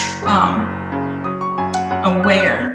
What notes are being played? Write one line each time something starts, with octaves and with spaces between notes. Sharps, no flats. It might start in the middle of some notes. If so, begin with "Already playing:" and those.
Already playing: F#1 A#5
F#2 D#6
F#1
C#3
F#3 D#6
C#6
F#2 G#5
F#5
F#2 F#5
D#6
F#2 F#6
F#6